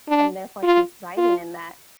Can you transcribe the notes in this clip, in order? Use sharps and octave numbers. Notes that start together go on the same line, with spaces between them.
D4
F4
F4